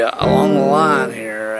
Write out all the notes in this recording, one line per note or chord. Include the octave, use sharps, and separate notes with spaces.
D#3 G3 A#3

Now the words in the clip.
uh, along the line here,